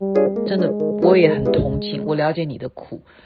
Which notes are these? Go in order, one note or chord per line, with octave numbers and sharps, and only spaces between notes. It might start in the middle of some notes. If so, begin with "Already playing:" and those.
Already playing: G3
D4 F4 G#4 C#5
G#3 A#3
D4 F4 G#4 C#5
D#3
G3 B3 E4 G#4
D#3
G3 B3 E4 G#4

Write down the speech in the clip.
真的我也很同情，我了解你的苦。